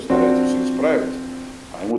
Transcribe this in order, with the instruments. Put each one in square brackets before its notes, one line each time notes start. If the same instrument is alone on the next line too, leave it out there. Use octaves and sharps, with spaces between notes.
[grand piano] F3 C4 D4 F4 F#4